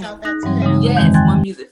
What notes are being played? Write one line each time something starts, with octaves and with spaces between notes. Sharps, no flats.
D#4 F#6 A#6
G2 E3 F#3 G3 C4
C#3 G#3 D#4
F2 D#3 E3 G#3 C4
G5 G#5 C6 F#6 G#6 A6